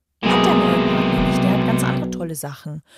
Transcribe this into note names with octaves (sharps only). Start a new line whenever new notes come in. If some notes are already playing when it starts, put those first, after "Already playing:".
B1 C3 G#3 A#3 G#4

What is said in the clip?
hat der neue Partner nicht. Der hat ganz andere tolle Sachen.